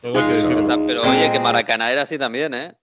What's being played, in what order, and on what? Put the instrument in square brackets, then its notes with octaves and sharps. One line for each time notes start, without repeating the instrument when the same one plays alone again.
[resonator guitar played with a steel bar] G#3 F4 G#4 [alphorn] D#4
[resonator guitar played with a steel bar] A#2 G#3 C4 G#4